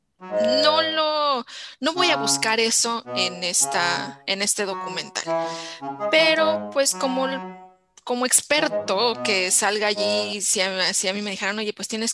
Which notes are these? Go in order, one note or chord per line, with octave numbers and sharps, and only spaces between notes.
F#3
G#2 G#3
C#3 C#4
B2 B3
C#3 C#4
F#3 F#4
E3 E4
C#3 C#4
G#3 G#4
E3 E4
G#2 G#3
F#3
E3
G#2 G#3
F#3
B2 B3
B2 B3
G#2 G#3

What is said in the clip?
No lo, no voy a buscar eso en esta, en este documental. Pero, pues, como como experto que salga allí, si a, si a, mí me dijeran, oye, pues tienes